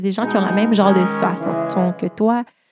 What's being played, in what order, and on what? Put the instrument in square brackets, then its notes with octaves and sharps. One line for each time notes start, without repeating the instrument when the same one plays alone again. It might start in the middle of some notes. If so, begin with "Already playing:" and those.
[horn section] B2 G#3 D#4
D#3 G#3 C#4
C#3 E3 G#3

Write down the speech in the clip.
des gens qui ont le même genre de situation que toi,